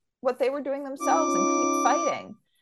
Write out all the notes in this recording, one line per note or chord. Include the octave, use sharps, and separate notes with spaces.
C#4 D#4 F4 D6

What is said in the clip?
what they were doing themselves and keep fighting.